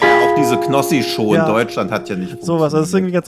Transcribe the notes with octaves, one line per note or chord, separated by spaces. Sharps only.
F4 G#4 B5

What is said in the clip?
Ja, auch diese Knossi-Show ja, in Deutschland hat ja nicht Sowas, das ist irgendwie ganz